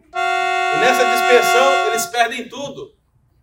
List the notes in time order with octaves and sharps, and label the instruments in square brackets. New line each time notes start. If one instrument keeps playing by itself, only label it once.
[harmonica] F#4 F5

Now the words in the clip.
E nessa dispersão, eles perdem tudo.